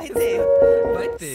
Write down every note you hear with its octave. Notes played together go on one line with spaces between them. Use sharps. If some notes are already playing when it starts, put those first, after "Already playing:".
A#4
C#5
A#4
A#4